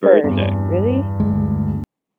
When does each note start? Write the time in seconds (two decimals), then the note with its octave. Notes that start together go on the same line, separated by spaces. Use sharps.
0.24 E2 G2
1.20 D2 G#3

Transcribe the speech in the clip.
birthday. Really?